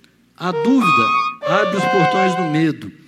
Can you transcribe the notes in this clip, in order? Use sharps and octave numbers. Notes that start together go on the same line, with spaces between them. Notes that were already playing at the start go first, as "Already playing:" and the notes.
A#4
C#6 D#6
C#5 D5
C5 F#5